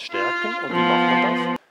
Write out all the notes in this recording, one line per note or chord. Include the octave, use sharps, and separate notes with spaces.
F4
F3 B3